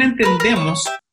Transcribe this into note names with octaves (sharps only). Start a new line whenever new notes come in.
A#4 B4
A#4
C#5
G4 E5